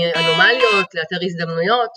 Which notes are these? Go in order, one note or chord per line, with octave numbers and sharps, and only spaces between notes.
E4
C5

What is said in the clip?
אנומליות, לאתר הזדמנויות,